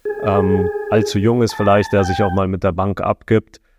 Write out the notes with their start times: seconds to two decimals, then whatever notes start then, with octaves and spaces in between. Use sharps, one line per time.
0.05 G#4
1.49 A5
1.98 G5